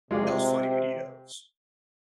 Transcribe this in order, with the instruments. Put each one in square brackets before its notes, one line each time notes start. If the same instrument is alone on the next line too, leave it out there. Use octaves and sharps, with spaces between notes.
[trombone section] C3 [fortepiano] G#3 F4 D5